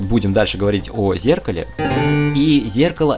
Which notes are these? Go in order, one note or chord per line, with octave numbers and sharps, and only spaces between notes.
D#3
C#4
C3
D3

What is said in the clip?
будем дальше говорить о зеркале, и «Зеркало»—